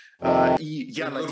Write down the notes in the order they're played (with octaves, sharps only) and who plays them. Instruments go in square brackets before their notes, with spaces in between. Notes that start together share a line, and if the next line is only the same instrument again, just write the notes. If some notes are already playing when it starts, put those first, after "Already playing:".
[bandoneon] F2 C3 D#3